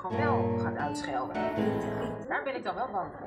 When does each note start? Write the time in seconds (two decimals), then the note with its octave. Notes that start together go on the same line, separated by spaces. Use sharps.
0.10 G2 A#2 A#3 C#5 A5
0.79 D4
1.34 A3 D4 D#4 F#4 E5 F#5
1.56 A2 E3 G#3 C4 B4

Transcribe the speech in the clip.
gewoon wel gaat uitschelden. Daar ben ik dan wel bang voor.